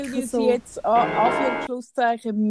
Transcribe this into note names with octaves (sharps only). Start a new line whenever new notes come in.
D#2 D#3 F3 G#3 A3
G#3 C#4 E4 F4 A4 A#4 D#5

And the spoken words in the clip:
Gefühl, weil so- sie jetzt an Anführungsschlusszeichen